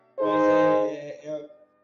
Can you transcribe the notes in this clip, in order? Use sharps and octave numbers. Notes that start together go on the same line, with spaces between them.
D#4 G#4 C5